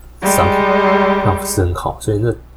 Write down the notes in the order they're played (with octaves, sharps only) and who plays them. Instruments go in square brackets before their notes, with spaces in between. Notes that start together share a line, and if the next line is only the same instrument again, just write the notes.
[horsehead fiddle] G3 G#3